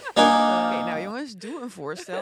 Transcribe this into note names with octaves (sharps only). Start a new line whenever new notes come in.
A#3 D4 D#4 A#4 G#5